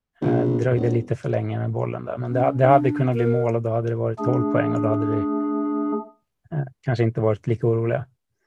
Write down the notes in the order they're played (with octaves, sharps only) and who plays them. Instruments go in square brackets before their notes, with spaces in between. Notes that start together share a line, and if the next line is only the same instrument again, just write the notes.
[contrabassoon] A#1
E1
[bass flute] C#4
D4
A#4
[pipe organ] A3 D4 G#4